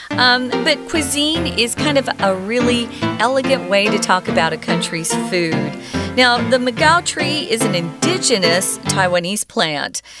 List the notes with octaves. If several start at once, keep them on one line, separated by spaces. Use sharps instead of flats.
A2 G3 D4
F3 C4 G4 A#4
F2 D3 A3
E2 C3 F3
G2 D3 A3 C4
G2 E3 G3
F2 C3 E3 A#3 D4
A2 E3 A3 E4
A2 F3 C4 F4
E3 A#3 E4 A4 C5
F2 C3 E3 A#3
F3 A3 E4 A#4
E3 A#3 F4 A#4
C3 G3 A#3 F4
F2 E3 G3 C4
A2 F3 A#3
F2 D3 F3
C3 G3 C4 F4
D3 A3 C4 E4 A4
C3 E3 A3 C4 G4
C3 E3 A3 E4 A4
G2 D3 G3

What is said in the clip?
Um, but cuisine is kind of a really elegant way to talk about a country's food. Now, the Maqaw tree is an indigenous Taiwanese plant.